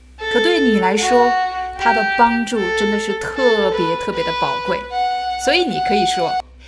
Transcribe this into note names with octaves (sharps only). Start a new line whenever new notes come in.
A4
F#4
G4
A4
A4
B4
B4
F#5
F#5